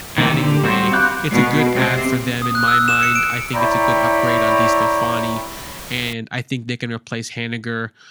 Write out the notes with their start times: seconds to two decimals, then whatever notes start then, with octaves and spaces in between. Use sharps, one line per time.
0.18 D#3 A#3 C4
0.31 D3 G4
0.64 G3 C4 F#4 C5
0.93 F5 B5 D6 F#6 G6
1.31 B2
1.74 C3 C4
2.42 D#6
2.55 F#6
2.67 E6
2.88 E7
3.03 C#7
3.15 D7
3.55 E4 C#5 D5 G5 A#5 B5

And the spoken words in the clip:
adding Ray, it's a good ad for them in my mind. I think it's a good upgrade on DeSclafani, and I think they can replace Haniger